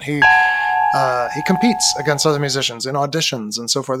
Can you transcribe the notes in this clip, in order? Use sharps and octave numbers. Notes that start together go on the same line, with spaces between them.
F#5 G#5 A5 G#6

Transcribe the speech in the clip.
He uh, he competes against other musicians in auditions and so forth.